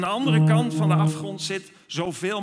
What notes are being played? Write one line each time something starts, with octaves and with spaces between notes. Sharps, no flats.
D#3
D#3